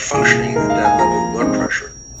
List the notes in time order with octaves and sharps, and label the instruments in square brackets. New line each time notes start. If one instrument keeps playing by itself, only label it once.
[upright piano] C2 A#2 A#3 [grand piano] G#4
[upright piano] D#2 D#3 G#3 D#4 [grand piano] A#4
[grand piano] F5
G#5
[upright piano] F3 A#3 G#4 [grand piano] A#5
[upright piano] C3 G#3 C4 D#4